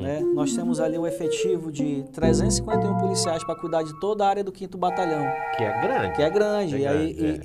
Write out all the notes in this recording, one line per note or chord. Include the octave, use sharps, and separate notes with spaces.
F4
C#4
A#3
B3
C5
E4
C#5
A#4
A4
C4
A#1 B2 G3 F4 B4
A#2 F#3 A4 F5 B5
C#6 E6
A#4 E5 G5 G#5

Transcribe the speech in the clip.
Né? Nós temos ali um efetivo de 351 policiais para cuidar de toda a área do 5 Batalhão. Que é grande. Que é grande. É e aí é.